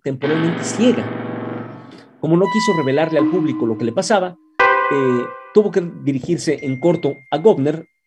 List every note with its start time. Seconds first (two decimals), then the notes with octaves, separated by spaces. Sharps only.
0.24 A#2 C#3
2.43 B5
3.19 D#4
4.59 G4 B4 C5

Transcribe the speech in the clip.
temporalmente ciega. Como no quiso revelarle al público lo que le pasaba, eh, tuvo que dirigirse en corto a Govner